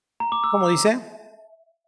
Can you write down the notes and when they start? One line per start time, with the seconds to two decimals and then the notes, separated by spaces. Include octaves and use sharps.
0.20 A#5
0.32 D6
0.44 E6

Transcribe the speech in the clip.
¿cómo dice?